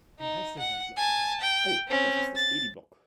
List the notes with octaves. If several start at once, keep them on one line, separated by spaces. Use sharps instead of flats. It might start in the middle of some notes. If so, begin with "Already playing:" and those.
D#4
F#5
G#5 A5
G5
C4 C#4
A6